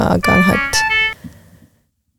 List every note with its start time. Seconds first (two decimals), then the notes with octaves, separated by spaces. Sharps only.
0.24 D5
0.52 C#4
0.74 A5
0.90 A4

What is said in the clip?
aga noh, et